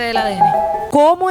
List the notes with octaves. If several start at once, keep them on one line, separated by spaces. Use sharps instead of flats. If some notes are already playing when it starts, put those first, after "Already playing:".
G5
G#5
E5
A4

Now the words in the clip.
del ADN. ¿Cómo